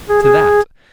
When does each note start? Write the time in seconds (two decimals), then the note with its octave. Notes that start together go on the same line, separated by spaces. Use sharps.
0.09 G#4
0.23 G#4